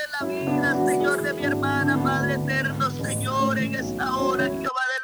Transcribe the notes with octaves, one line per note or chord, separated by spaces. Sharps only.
F#2 C#4 E4
C#3
B3 D4
F#1
D4 F#4
E3
F#2 E4 G#4
E3
G#1 D4 F#4
G#1
D3 D4
E4
D2 B3 D4
D2
D3
G#2
E3
A1
A1
A2 C#4
E3
B1
B1
F#2 C#4
E3 C#4 E4